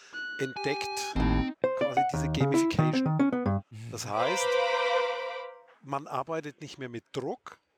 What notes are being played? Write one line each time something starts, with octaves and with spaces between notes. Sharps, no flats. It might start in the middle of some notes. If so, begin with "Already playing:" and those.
F#6
G4 G#5
G#1 D#2 A2 C4 D#4
C5
D5
F#5
D#2
C#3
E4
D#3
C4
D#3
C#4
B3
G2
B4 C5 F5 A#5 B5 D6